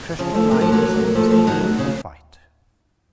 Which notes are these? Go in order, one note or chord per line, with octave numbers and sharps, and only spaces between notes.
C#3 F3
F3 A3
F#3 A#3
F3 A3
F#3 A#3
A#3
F3 A3
F3 A3
D#3 F#3
C#3